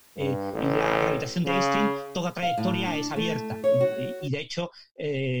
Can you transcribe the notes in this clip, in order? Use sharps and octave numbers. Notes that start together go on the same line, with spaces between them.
G2
A1
C#3
F5
A2
D4
A3
C#5
F#4